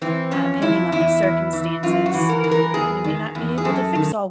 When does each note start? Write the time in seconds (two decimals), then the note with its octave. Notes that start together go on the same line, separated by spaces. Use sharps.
0.02 E3 C4
0.31 F2 C#4
0.62 F2 E4
0.92 E2 E4
1.23 E2
1.53 E3
1.83 F#2 F4
2.06 F#4
2.13 E3
2.29 A#4
2.44 E3
2.51 A#4
2.74 E2 G#4
3.04 D#3
3.35 E2
3.58 G#4
3.65 F#2 A4
3.95 D#3